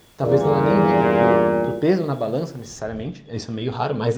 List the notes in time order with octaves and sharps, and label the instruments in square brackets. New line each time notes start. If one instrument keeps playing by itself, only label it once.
[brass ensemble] E2 G2 A#2